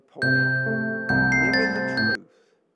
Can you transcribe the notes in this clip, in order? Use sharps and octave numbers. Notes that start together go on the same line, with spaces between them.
C3 G6
A3
C2 G6
C7
C4 A6
A6
A2 G6